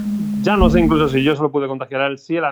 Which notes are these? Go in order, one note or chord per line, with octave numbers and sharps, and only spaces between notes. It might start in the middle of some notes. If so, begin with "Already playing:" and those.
Already playing: G#3
A#3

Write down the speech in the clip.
ya no sé incluso si yo se lo pude contagiar a él, si él a